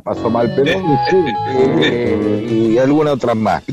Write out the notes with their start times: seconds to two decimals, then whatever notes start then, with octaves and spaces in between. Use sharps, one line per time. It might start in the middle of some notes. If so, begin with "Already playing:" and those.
0.11 F#1
0.43 F#3
0.84 G#5
1.54 D#2
2.03 G#2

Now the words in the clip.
pasó mal Perón, eh, y alguna otra más.